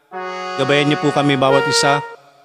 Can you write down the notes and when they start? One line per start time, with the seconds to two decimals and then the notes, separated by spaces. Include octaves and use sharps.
0.14 F#3 F#4 G#4
1.48 A#4